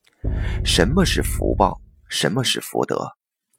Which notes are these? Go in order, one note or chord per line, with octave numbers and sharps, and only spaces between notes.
D1 G#1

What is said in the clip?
什么是福报？什么是福德？